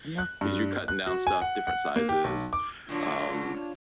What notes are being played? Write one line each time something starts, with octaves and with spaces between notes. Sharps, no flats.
F#6
G2
F#6
F#4
G#5
F#5
F#5
A#3
G4
B1
D6
A#2 D3 F#3 D4 F4 C#5